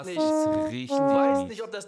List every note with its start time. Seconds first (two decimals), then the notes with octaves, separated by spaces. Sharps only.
0.17 D#4
0.91 C#4